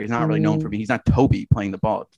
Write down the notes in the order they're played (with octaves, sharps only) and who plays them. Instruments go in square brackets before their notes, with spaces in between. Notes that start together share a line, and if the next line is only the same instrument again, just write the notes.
[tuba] D#3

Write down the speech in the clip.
He's not really known for being. He's not Toby playing the ball.